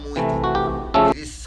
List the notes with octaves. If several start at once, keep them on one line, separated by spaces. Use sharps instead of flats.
C3 E3 A3
F#4
G4
C#3 F3 A3 C#4 A4